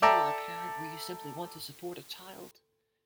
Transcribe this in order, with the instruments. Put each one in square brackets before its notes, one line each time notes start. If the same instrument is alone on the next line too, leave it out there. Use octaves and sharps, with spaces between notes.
[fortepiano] A4 D5 E5 G5 A5 A#5